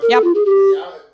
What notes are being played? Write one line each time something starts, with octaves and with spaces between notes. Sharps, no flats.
A#4
A4
F4
G#4
G4